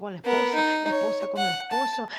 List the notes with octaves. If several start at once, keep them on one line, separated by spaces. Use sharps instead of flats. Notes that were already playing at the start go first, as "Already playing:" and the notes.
B3 A#4
D#4
C#5
F#5
A5